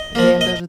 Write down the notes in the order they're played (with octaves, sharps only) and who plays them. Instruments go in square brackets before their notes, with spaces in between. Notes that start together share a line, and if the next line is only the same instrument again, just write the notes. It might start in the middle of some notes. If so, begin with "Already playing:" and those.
Already playing: [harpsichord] D#5
F3 A#3
D#5